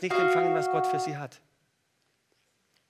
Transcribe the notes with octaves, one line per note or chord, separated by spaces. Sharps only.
F#4 D#5 F5